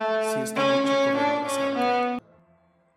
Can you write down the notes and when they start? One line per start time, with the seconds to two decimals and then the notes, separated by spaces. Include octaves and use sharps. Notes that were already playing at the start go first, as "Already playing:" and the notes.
Already playing: A3
0.56 C#4
0.86 C#4
1.16 D4
1.46 C#4
1.75 B3